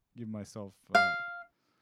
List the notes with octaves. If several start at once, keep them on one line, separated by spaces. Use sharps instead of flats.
F5